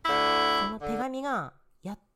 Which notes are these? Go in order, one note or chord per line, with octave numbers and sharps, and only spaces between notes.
D2 D3 E4
D3